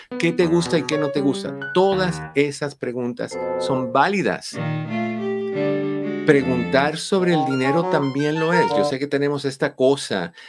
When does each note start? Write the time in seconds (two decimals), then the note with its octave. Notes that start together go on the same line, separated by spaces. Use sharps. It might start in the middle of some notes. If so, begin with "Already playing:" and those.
0.11 B3
0.42 E2
0.66 B2
0.92 C#5
1.16 G3
1.47 C#3
1.62 F#6
1.92 D#2
3.31 F2 B2 A4 C5
4.53 A#2 D#3 A#3
4.88 A3 F4
5.20 G4
5.52 D3 G3
6.02 G#3 F#4
6.37 F2 A4
7.16 B2
7.30 D#3
7.50 F6
7.64 C#4
7.82 F#3
8.02 C6
8.19 G6
8.36 A5
8.53 A#4
8.69 D3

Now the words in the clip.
¿qué te gusta y qué no te gusta? Todas esas preguntas son válidas preguntar sobre el dinero también lo es. Yo sé que tenemos esta cosa,